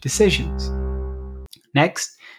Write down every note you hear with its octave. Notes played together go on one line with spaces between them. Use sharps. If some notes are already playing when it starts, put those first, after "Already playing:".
C2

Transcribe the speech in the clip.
decisions. Next,